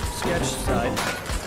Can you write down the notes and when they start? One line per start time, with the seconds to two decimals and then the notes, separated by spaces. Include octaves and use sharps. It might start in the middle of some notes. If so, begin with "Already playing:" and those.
0.24 C3 A3 A#3 E4 F#4
0.40 C3 G#3 B3 D4
0.66 G2 C3 F#3 D5 G5 A#5
0.83 E3 A#3 C4 E4
1.00 F5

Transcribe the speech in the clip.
Sketchside,